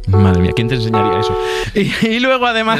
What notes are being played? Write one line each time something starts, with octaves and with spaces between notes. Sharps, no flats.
F#4 A4
F#4 A4